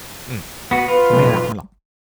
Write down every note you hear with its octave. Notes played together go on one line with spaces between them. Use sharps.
B3 F#4
F4 B4
B1 F2